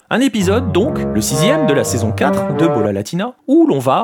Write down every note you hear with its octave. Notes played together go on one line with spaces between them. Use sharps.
F#2
C#2
D#3
G2
G3
D3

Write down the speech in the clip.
Un épisode donc, le sixième de la saison 4 de Bola Latina, où l'on va